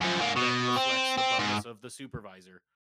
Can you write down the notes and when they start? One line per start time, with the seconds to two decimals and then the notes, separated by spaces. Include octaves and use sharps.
0.01 F#2 F3
0.19 G#2 A#3
0.36 B2
0.76 C4
1.18 C4
1.39 G#2